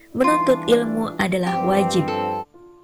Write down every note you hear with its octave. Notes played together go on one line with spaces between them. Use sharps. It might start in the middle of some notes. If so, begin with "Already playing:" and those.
E3 G3 D4 F4
G2 F3 C4 G4
A4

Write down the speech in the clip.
menuntut ilmu adalah wajib.